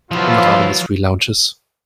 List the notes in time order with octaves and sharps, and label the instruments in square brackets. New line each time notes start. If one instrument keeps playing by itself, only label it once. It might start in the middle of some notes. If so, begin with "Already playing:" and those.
[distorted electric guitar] F3 F#3 [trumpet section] B3 E4 F4